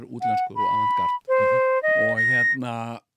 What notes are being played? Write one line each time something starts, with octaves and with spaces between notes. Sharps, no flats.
F#5
B5
C5
D#5
A#6